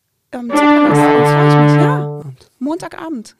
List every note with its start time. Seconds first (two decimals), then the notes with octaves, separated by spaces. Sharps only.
0.52 D4
0.88 D3